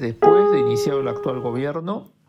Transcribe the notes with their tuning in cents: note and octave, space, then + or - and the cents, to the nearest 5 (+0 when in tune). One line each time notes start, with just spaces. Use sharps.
G#4 -20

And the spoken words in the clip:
después de iniciado el actual gobierno,